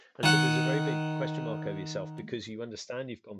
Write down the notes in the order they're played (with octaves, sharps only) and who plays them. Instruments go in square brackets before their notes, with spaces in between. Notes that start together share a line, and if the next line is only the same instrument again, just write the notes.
[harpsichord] D#3 F#5